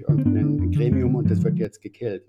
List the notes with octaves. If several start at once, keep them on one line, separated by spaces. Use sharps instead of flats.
D3
C4
G2 B3 D4
D3
F2
D3
F2 G#3 C4
D3
G2 F3 G#3
D3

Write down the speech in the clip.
irgendein Gremium und das wird jetzt gekillt.